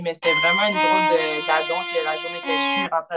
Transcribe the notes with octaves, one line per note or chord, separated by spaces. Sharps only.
C6
D#4
F4
C#4 C6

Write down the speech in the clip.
mais c'était vraiment une drôle d'adon que la journée que je suis rentrée